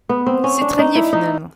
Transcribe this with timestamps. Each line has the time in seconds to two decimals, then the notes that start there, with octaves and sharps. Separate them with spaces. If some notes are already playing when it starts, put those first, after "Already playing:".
0.09 B3
0.26 C4
0.44 C#4
0.61 D4
0.79 D#4
0.95 E4
1.13 D#4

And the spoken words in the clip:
C'est très lié finalement.